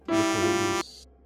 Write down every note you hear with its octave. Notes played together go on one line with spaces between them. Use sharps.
G3 E4
F4